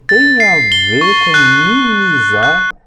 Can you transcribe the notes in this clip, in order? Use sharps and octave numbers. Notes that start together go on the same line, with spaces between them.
A6
C7
G7
C#6
F#6
F#6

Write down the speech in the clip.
tem a ver com minimizar